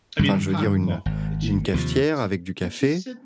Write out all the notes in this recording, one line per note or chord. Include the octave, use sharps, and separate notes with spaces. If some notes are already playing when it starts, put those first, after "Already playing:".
G2 D#3 G3
G#1
D#2 C3 E3 F3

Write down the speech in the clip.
Enfin, je veux dire une, cafetière avec du café